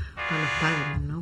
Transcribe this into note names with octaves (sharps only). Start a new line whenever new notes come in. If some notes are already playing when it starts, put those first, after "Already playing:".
F4 F#4 G#4 B4 D5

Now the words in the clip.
para los padres, ¿no?